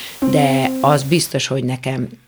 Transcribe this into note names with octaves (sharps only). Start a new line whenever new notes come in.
C4